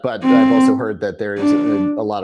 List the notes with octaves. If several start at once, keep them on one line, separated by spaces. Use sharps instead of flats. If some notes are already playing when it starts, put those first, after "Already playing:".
C4
D4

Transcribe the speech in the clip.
But I've also heard that there is a, a, lot